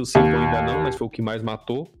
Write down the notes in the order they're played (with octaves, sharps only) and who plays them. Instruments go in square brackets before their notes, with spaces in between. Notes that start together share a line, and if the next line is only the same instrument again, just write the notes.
[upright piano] D#2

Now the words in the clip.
O Simple ainda não, mas foi o que mais matou.